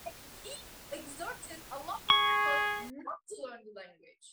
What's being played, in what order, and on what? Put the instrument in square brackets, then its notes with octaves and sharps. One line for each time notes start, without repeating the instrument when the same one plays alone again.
[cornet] G#4 [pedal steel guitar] C#6